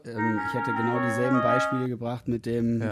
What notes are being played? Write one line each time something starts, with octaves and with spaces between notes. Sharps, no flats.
D#4 A#4
C#4
C#4 A#4
C4
C4 C#5
C#4
D#5
C#4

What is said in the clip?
Ähm, ich hätte genau dieselben Beispiele gebracht mit dem ja.